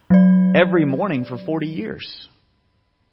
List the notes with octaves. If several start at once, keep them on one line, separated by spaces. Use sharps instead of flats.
F#3 D5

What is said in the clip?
every morning for 40 years.